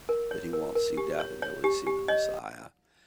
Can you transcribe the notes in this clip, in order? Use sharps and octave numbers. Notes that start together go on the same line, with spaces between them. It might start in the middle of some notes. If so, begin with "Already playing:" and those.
A#4
C#5
A#4
A#4
G4
C#5
C#5
G4
G4
C#5 D#5